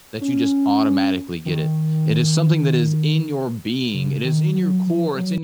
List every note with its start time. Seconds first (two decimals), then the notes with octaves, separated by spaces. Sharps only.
0.21 C#4
1.45 D#3
3.94 C#3
4.24 D#3
4.55 F#3
4.86 F3
5.16 F#3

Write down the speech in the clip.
that you just automatically get it. It is something that is in your being, it is in your core, it's in